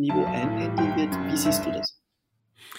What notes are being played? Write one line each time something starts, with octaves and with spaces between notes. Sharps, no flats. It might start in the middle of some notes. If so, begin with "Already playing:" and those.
B1 A5
B1
A2
G3
G1 G5
G1
F#2
D3
G1 E5
E5